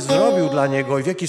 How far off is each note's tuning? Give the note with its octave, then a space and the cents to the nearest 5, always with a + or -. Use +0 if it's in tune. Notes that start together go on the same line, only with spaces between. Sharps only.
C#4 -25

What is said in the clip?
zrobił dla niego i w jaki